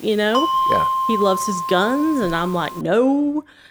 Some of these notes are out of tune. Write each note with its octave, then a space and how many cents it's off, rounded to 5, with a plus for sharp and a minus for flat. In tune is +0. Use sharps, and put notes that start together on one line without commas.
C6 +10